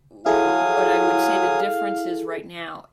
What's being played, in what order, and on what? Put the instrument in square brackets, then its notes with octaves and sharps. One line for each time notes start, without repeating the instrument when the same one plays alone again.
[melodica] F#3 G#5 D#6 [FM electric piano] E4 G#4 A4 [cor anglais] F5